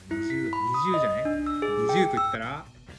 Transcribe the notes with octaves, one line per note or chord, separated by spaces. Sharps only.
E4
B6
B5
D#6
D#5
D4
E6
G#4
G5
E6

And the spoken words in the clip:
2020 20じゃね うん。20と言ったら